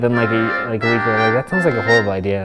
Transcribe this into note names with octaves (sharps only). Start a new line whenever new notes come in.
G3 C4 F4 D5
D5
A#3 D4 G4 E5
G5
C4 F4 A5
A#5